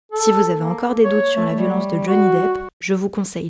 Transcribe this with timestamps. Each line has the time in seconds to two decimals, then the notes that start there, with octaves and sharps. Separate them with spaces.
0.12 A4
0.54 A#3
1.04 C#5
1.36 A3
1.52 G3
2.08 F#4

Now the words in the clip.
Si vous avez encore des doutes sur la violence de Johnny Depp, je vous conseille